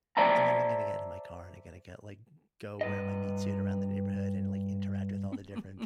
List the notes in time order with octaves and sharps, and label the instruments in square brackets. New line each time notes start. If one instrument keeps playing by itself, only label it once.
[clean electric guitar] C5 D5 E5 A5 A#5
[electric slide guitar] G2 B4 D#5